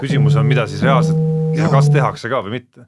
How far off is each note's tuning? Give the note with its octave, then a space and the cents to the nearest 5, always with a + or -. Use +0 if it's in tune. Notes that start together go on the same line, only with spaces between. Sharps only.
D3 -30
D#3 +35
D3 -15